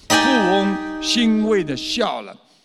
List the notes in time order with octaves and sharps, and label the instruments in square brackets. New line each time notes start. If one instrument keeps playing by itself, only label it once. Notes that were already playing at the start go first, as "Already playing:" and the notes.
[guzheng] D#4 G4 D5 G5 G#5